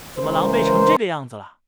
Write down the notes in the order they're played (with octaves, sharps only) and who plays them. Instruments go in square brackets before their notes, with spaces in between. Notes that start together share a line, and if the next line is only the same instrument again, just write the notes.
[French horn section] C#3 E3 G#3 A#4 C5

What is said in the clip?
怎么狼狈成这个样子了？